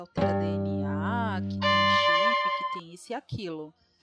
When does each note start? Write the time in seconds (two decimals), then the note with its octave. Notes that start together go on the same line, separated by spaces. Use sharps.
0.17 E2 G2
1.62 D5 C6